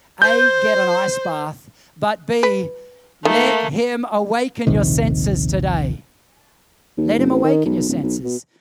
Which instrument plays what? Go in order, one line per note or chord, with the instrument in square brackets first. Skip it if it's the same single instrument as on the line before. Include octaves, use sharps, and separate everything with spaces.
[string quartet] C5 [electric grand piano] G6
[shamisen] B4
[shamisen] D#3 [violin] A3 A#3
[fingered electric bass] D#1 A#1 C3 D#3
[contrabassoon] D#2
F#1
A1
D#3
B1
D1
B1
B2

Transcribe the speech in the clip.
A, get an ice bath, but B, let Him awaken your senses today. Let Him awaken your senses.